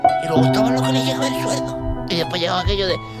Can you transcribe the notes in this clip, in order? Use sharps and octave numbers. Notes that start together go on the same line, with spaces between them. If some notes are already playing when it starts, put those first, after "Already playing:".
F#5
C3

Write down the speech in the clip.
Y luego estaban los que les llegaba el sueldo. Y después llegaba aquello de,